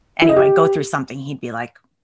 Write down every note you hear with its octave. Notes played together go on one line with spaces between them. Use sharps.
E4
D#5
G4